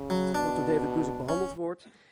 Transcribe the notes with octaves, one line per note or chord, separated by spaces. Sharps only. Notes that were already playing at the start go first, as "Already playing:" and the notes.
Already playing: C#3
F#3
B2 D4
C#4